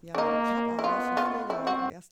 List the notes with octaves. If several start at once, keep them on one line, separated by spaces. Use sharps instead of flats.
D4
A#3 D#4
E4
B3 F4
F4
C4 E4
F#4